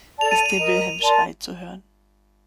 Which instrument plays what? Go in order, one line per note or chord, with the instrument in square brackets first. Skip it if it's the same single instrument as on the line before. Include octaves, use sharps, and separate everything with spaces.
[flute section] A4 D5 A5 [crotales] F7
[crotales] D#7
F7
[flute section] A#4 D#5 A#5 [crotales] D#7
[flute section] A#4 D5 A5 C6